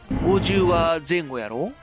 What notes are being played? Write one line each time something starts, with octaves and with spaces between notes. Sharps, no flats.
A#1 G#2 C4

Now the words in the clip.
50話前後やろ？